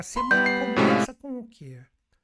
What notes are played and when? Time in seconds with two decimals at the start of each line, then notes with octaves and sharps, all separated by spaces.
0.16 B5 C6
0.31 G3 B3 G4 G6
0.46 C7
0.76 A2 C3 F#3 G#3 C#4
0.90 F5